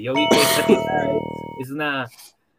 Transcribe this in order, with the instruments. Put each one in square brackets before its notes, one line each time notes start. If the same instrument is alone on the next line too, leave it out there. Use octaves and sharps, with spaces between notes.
[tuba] D#1 [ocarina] E5 [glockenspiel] A#5 C#7 F#7